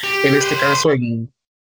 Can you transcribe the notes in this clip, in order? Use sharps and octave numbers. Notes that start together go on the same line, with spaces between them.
G4
B4 C6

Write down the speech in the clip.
en este caso en,